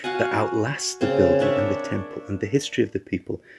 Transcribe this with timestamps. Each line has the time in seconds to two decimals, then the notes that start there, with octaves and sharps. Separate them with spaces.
0.04 F#4 F5 F#5 G#5
1.01 C#3 A#3 C4
1.40 D4 C#5 D5 E5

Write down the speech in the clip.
that outlasts the building and the temple and the history of the people